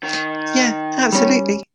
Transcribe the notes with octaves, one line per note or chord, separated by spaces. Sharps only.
D#3
G3 C#4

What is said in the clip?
Yeah, absolutely.